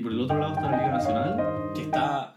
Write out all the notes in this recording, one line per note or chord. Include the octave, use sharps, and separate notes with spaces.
G2
G2 D#5 G5
D#3
G5
G2 G#5
D#5 G5
D#3 G5
F5
D#5
G2 C#5 F5
G2
F5
D#3 C5 D#5
G2
D#3
D#3 D#5 G5